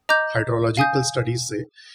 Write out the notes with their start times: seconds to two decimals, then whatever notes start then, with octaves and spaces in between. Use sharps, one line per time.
0.09 D#5 A#5 D6 G6
0.77 F5 G#5 D#6 G6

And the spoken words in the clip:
हाइड्रोलॉजिकल स्टडीज़ से